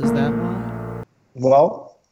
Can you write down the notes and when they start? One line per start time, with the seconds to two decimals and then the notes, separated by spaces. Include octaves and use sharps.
0.02 A#1 A#2 A3 A#3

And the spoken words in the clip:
Is that why? Well,